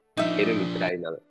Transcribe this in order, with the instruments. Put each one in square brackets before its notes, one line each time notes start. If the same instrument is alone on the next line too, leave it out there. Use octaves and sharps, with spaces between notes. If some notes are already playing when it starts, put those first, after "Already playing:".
[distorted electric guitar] F3 D4 [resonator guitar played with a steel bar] D#4 E5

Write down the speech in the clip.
いけるみたいな、